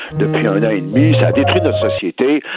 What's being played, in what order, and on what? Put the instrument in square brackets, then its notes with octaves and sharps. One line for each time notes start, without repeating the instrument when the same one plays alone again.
[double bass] D#3
[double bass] A#2 [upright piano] C5
[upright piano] C5
[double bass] G2 [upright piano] C#5
[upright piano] F5
D#5
D#5
C#5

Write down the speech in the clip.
depuis un an et demi. Ça a détruit notre société.